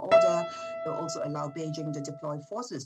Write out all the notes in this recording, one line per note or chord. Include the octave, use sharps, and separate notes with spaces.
E5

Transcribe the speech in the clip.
order. It will also allow Beijing to deploy forces